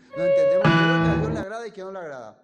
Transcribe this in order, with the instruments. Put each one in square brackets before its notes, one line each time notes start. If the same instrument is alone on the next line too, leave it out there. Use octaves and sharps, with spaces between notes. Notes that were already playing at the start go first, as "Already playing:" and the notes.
[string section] C#5
[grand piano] E3 [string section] F#6
[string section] D#2 A2